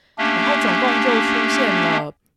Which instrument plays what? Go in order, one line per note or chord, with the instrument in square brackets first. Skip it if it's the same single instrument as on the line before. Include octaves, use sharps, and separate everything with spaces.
[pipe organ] A3 A#3 C#4 D4 G4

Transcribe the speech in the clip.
然后总共就出现了